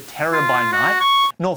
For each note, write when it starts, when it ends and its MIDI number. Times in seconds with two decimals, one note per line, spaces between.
0.33 0.69 65
0.73 1.00 66
1.00 1.27 85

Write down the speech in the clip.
terror by night, nor